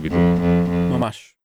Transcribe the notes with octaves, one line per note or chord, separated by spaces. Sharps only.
F2
F2
F2